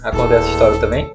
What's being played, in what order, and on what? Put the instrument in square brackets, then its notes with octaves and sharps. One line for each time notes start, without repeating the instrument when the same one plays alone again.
[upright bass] D#1 [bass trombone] E2 [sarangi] A4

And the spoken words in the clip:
Acontece história também?